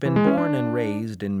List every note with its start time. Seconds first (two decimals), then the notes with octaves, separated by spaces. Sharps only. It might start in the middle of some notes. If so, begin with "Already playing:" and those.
0.05 E3
0.16 G#3
0.27 C#4
0.38 D4